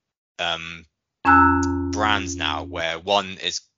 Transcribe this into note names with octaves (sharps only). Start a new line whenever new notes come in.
F2 C#4 G#5 A#5 E6 F#6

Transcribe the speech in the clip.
um, brands now, where one is